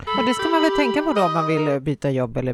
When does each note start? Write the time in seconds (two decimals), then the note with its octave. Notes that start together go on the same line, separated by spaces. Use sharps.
0.07 A4 B5
0.39 G4
1.16 D#5
1.57 A#4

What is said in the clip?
Och det ska man väl tänka på då om man vill eh, byta jobb eller